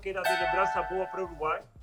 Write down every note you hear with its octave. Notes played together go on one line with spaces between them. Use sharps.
E5 F#5 A5 G6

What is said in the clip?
que era de lembrança boa para o Uruguai,